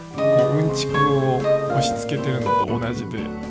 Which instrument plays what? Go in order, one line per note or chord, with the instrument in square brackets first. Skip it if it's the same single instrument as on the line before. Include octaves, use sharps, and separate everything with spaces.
[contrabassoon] C#3 [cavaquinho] D#5
[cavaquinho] C#5
D#5
[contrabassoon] A#2 [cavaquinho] F5
[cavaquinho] B4